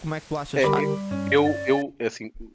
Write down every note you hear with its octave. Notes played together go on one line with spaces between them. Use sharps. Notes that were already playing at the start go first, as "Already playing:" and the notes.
D3 G3 G4 A#4 B5 D6
G2 C#4
D5